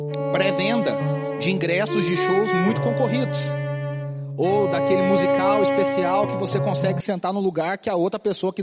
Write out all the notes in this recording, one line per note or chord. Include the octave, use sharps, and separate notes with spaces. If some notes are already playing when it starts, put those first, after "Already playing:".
Already playing: D3
C#4
D3
F4
F#4
F#4
B2
C#3 D4
A2 C#4
B2
C#3
F3